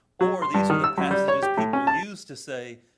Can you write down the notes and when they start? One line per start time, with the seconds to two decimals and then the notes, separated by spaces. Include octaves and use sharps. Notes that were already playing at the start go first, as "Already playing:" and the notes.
0.21 F#3
0.42 C6
0.54 G2
0.70 D#3
0.84 E6
0.98 F#2
1.11 G3
1.28 C#5
1.42 G4
1.57 A2
1.73 C#4
1.87 A5